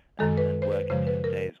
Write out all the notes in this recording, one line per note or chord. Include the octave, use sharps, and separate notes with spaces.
F#2 D#3 G#3 A4
B4
C5
B4
F#2 C#3 F3 G#3 C5
B4
A#4